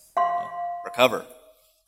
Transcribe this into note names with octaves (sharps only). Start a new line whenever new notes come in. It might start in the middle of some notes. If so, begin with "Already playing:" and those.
F5 C6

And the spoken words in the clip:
you know, recover